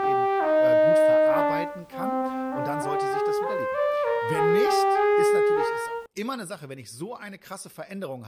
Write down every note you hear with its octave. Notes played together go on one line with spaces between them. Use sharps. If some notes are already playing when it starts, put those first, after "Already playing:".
Already playing: G4
D#4
D4
C4
C4
D4
G4
G#4
C5
D5
A#4
G#4
G4
G#4
A#4